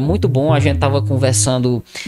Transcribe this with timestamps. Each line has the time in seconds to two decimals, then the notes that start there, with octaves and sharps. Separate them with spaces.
0.09 F2
0.24 B2
0.49 C3
0.60 G2
0.71 E2
0.82 G#2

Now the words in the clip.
muito bom. A gente tava conversando